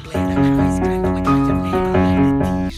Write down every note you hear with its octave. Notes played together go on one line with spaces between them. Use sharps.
F#2
C#3
F#2
F#3
F#2
C#3 D#6
F#2
F#3
F#2
C#3
F#2